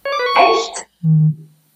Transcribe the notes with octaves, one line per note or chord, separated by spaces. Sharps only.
C#5
D6
B4
C#6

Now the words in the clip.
Echt?